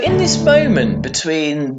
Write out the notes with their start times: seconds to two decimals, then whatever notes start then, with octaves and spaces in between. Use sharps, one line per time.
0.07 D#1 A2 D3 A3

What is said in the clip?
in this moment between